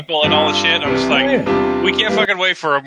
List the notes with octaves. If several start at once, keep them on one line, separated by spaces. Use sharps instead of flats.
G2 D3 G3 C4 F4
C2 C3 E3
E2 C3 G3 D4 F4
E3 G3 A#3